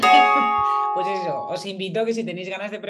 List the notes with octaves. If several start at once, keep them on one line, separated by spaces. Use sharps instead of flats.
F#4 G#4 C#5